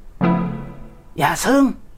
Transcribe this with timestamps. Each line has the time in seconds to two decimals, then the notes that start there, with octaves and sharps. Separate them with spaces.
0.21 C#3 F3 A3 B3 E4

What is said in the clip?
อย่าซึ่ง